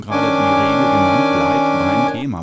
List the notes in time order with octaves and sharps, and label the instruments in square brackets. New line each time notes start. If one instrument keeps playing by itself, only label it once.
[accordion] D#3 C#4 D4 G#5 D6